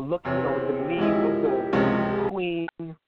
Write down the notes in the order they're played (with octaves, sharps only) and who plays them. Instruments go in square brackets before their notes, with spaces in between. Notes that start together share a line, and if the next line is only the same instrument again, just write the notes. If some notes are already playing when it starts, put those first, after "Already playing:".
[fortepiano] E2 C3 E3 [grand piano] C#5
[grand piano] C5
G#4
G4
F4
[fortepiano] G#2 F3 G#3 E4 [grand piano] G4
[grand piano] A#4
G4
[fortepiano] C#2 C3 F3 G#3 C#4 [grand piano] F4
[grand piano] G4
G#4